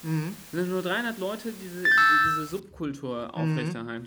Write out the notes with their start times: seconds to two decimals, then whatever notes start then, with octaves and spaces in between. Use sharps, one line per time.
1.85 A6
1.91 G6
1.98 E6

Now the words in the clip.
Mhm. Es sind nur 300 Leute, die diese, die diese Subkultur aufrechterhalten.